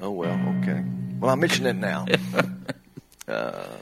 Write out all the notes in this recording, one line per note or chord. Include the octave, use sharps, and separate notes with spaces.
B1 C3 F#3 D#5 C6